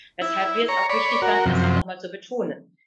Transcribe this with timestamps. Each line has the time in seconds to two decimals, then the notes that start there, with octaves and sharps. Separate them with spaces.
0.22 E4
0.68 C#5 A#5
0.89 C#5 D5 B5
1.22 F#4 A#4
1.46 F#2 C3 F3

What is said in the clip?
Weshalb wir es auch wichtig fanden, das auch nochmal zu betonen.